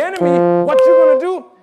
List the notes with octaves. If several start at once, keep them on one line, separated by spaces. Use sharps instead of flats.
F3
C5